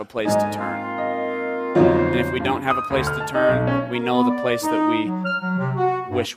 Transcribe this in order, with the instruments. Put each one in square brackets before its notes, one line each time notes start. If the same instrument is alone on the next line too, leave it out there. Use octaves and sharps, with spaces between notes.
[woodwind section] D2 D#5 G#5 [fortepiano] G#2 D#4
[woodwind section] A#3 C4 F4
[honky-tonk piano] D#5
[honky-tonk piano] G1 F#3 C#5 [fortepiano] F2 D#4 F4 [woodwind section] C5
[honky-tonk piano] G2
[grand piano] D#6
D2
F6
A5
D#4
B1
C#4
[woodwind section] A#4
B3
D5
D#4
F#3
F6
F#3
C3
F#4
G2